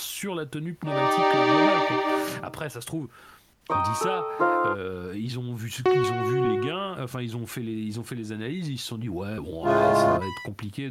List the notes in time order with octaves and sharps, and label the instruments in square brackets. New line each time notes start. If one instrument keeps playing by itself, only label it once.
[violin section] D#4 G4 D5
[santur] D#5 G5 A#5 C#6
A4
D#4 F4 C5 F5
[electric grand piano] F#4
[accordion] A2 C#3 G#3 A3 F4
B5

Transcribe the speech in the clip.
sur la tenue pneumatique globale quoi. Après ça se trouve on dit ça, euh, ils ont vu, ils ont vu les gains, enfin ils ont fait les, ils ont fait les analyses, ils se sont dit ouais bon ouais, ça va être compliqué